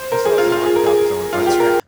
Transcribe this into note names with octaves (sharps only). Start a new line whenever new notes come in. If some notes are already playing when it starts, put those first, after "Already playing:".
Already playing: C5
A#4
G#4
F4
F4
G#4
A#4
G#4
F4
G4
A#4